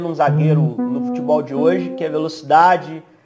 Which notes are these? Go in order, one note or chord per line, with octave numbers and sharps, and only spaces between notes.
D3
D#3
B3
B3
C4